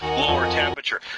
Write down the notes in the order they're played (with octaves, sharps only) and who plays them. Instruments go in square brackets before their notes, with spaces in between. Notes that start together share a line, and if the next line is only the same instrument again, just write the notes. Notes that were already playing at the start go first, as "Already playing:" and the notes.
Already playing: [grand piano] D#2 [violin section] F#4 A#4 D#5 G#5
[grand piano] F2 F3